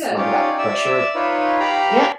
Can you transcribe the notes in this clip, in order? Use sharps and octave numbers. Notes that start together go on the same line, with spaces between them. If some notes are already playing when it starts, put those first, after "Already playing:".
C#4 D#4 F4 G4 C#5 D5
D5 E5 E6
D#4 F4 B4 C#5
G4 F5 G5 A#5 B5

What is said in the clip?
Yeah. Like about the pressure of Yeah.